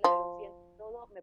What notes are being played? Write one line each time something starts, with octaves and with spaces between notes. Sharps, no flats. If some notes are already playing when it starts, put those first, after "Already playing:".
F3